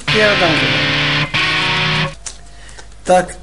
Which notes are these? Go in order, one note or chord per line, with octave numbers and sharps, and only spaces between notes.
D3 C4
D#3 F#3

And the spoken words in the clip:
перед ангелом. Так